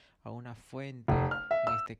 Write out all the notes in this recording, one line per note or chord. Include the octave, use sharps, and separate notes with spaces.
F1
F6
E5
E6